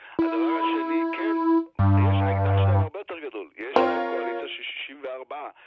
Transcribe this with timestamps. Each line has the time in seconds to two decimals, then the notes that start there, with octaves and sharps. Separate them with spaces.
0.19 E4
1.79 G2
3.76 C4 F4 A#4 C#5